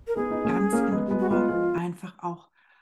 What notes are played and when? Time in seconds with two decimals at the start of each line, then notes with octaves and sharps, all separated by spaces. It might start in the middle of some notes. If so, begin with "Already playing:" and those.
0.08 A#4
0.16 B3 D#4 G#4
0.31 B3 D#4
0.45 A#3 C#4
0.73 A#3 C#4
0.92 G#3 B3
1.11 G#3 B3
1.19 F#4
1.30 G#3 B3 F4
1.49 F3 G#3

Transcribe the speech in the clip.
ganz in Ruhe einfach auch